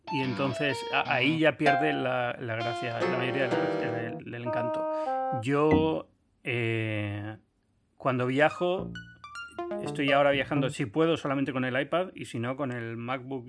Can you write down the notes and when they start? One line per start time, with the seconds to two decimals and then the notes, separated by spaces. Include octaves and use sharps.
0.08 A5
0.23 G2
0.51 E5
0.69 A#4
1.05 B2
1.66 C5 F5 G5
2.60 F4
3.00 F3 F#3 G#4 A4
3.27 G3
3.51 D#3 E3 A#3
4.46 D#4
5.06 C4
5.71 B1 F#2 B6
8.51 D#6
8.78 A#1
8.95 F#6
9.24 D6
9.35 F6
9.58 F4
9.71 G#3
9.86 D3
10.08 D5
10.33 B1
10.56 D3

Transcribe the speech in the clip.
Y entonces ahí ya pierde la, gracia, la mayoría de la gracia, del, encanto. Yo, eh, cuando viajo, estoy ahora viajando, si puedo, solamente con el iPad y si no, con el MacBook